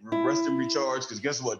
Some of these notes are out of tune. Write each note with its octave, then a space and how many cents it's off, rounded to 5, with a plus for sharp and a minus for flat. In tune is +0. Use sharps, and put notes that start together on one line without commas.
E4 +15